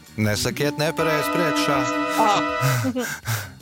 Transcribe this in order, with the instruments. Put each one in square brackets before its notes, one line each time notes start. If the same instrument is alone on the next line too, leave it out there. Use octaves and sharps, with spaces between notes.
[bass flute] D4
[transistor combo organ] B4 D#5 E5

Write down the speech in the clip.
Nesakiet nepareizi priekšā.